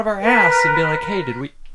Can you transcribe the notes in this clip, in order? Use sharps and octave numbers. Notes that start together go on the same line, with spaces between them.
A#4 B4